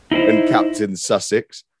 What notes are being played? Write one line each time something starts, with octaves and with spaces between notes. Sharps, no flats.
D#4 E4 B4 C5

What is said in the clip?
and captain Sussex.